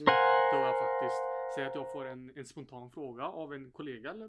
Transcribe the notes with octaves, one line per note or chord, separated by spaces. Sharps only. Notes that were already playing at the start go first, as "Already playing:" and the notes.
A#4 C5 F5 F#5 G#5